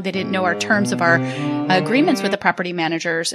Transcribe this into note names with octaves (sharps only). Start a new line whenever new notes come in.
G#2
G#2
B2
C3
D3
D#3
G3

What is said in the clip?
They didn't know our terms of our agreements with the property managers.